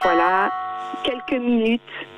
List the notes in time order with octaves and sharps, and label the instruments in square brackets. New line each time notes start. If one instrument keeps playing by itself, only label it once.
[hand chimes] F#5 C#6 E6 F#6 A#6 B6